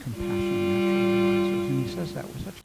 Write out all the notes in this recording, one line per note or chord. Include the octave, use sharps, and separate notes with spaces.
G3 F4